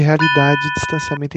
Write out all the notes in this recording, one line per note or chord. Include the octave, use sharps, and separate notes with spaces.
B5 F#6 A6 D#7 G7